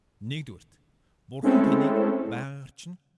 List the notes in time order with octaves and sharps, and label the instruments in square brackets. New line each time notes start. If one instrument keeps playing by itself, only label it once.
[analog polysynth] G#3 A3 C4 C#4 E4 A4